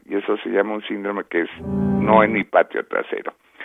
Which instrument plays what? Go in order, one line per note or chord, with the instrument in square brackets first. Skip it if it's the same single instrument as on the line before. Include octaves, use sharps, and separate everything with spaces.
[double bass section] G#1 E2 G2 C#3 G3